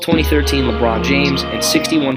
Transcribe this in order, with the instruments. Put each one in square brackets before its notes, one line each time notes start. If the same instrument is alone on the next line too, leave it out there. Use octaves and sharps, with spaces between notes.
[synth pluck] D2 G#4 G#6 [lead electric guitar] F#4 B4
[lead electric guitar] C#2 A#3
[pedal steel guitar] F3
D#5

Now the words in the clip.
2013 LeBron James, and 61